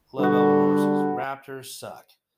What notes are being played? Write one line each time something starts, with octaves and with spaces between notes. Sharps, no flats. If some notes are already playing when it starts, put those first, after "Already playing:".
D3 G3 B3 F#4 A4